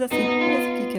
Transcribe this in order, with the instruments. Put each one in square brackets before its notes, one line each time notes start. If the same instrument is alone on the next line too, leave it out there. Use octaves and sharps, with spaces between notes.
[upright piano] B3 [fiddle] D#4
[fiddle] F4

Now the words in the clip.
assim. Mas o que, que